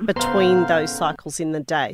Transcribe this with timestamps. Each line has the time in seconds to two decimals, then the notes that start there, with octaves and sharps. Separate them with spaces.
0.16 A2 C#3 B3 B4 C5 F5 A#5 C6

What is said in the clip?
between those cycles in the day.